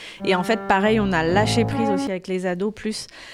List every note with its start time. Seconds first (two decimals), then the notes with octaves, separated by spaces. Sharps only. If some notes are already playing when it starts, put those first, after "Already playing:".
0.21 G3
0.89 C2
1.28 A1
1.75 C#4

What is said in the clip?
Et en fait, pareil, on a lâché prise aussi avec les ados, plus